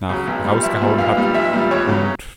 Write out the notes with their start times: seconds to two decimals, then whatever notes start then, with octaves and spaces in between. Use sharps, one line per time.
0.09 C#3 F#3
0.27 B1
0.45 A#2 G3
0.63 B1 E5
0.81 A#2 G3
0.98 B1 F5
1.17 A#2 G3
1.35 B1 E5
1.53 A#2 G3
1.71 E2 C#5
1.88 C#3 F#3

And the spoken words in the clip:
nach rausgehauen hat und